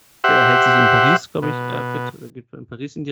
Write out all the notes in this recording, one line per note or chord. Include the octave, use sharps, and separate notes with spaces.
G4 C5 E5 F#5
B2